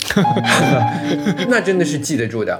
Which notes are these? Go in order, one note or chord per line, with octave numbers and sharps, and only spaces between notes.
A#2 G#5
G5
D4 G5
G#5
D3
C4
D3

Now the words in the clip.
那真的是记得住的。